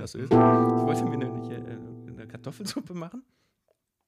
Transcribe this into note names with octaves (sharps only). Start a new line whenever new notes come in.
A#2 B3 E4 G4 A4